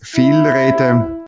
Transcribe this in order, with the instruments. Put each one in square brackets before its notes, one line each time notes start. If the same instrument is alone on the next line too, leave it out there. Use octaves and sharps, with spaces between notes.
[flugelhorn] E4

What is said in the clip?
viel reden